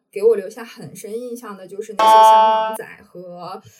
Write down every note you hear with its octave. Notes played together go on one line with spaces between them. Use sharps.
A3